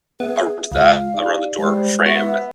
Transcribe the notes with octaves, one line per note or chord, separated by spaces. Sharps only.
B3 G#4 E5
C#2 G#3 F4 F5
D#4 G4 D5
G3 G#3 C5
B3 F#4 E5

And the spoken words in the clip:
around that around the door frame